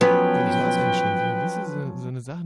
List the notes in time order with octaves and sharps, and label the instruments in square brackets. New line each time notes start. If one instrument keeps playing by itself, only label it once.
[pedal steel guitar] F3 F#3 C#4 [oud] B3 [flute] B4 [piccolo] G5